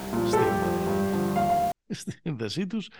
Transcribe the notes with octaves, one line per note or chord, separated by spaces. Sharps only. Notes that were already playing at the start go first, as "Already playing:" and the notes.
Already playing: C2
A#2 F3
A4
G2 G4
F3
G2
D3 F3
D#2 F5
F5